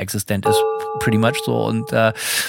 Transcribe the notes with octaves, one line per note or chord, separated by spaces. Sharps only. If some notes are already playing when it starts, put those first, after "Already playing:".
A4 G#5 D6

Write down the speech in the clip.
existent ist, pretty much so. Und äh,